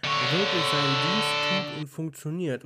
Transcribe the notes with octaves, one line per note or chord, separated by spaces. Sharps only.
D3 C#5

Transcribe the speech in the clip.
wirklich seinen Dienst tut und funktioniert.